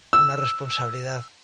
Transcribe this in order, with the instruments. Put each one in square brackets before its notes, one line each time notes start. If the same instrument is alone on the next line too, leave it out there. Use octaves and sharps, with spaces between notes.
[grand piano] E6